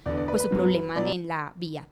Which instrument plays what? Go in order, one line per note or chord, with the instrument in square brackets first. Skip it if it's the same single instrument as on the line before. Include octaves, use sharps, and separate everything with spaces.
[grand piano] E2 D3 B3 D5
D5
B4
B4
F#2 F#3 B3
B2 F#3 D5